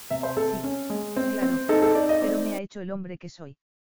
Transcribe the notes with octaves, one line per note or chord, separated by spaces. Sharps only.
C3 E5
C5
C3 A4
C#4
G#3
C4
C4
D#4 A4
A4
D#4 D5
D#5
C4 D5